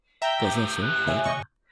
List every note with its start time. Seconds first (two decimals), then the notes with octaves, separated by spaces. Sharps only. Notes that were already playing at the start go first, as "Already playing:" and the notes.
0.22 E5 G5 A#5
0.42 A2 G4
0.57 G6
0.81 F#6
1.06 C#3 E5 G#5
1.25 D#5 C#6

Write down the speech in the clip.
葛剑雄回答